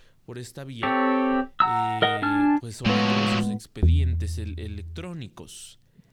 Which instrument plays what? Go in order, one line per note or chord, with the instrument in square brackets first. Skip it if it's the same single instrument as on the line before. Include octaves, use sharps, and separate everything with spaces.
[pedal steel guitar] C4 G4 A4 C#5
F#5 A#5 E6
A#4 D#5 F#5
D4 G#5 A5 F6
[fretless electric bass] A2 B3 [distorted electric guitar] F3 F#3 [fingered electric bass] G#3
[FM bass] E2